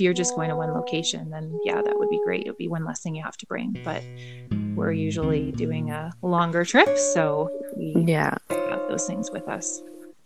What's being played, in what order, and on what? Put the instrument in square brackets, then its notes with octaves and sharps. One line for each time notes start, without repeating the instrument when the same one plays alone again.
[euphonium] B3
G#4
[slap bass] B2
G#2 F3 G#3
C#2 D#3 F3 C4
A#2
[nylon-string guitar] D4 C#5
[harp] D#4 F4 C5 C#5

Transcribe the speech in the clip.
you're just going to one location, then yeah, that would be great. It would be one less thing you have to bring. But we're usually doing a longer trip, so we yeah have those things with us.